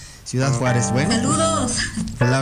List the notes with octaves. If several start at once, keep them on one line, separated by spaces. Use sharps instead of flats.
A#2
G2 D3 G3 A4 D#5 G5
A#4 B4 C#5 D5 E5 A5